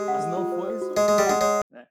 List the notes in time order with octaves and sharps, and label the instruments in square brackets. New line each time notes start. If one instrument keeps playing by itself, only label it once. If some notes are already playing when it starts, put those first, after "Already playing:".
Already playing: [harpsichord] G#3 [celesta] G4
[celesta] F#5
D#5
F4
C5
C5
F#4
[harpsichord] G#3 [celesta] D#5
[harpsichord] G#3 [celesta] D#5
[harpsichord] G3
[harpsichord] G#3 [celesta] F#5
[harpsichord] G#3 [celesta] C#5